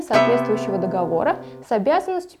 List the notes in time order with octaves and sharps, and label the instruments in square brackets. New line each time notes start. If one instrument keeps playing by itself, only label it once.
[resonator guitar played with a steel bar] C3 B3 E5